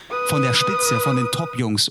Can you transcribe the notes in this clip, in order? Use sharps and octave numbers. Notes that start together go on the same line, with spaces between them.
B4 D#6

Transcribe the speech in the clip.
von der Spitze, von den Top-Jungs.